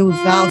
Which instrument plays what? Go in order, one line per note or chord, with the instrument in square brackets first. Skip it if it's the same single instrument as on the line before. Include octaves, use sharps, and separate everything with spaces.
[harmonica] F4